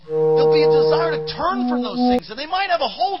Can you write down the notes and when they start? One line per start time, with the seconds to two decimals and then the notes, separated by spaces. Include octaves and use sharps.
0.03 D#3
1.50 B3
1.93 B3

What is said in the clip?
There'll be a desire to turn from those things, and they might have a hold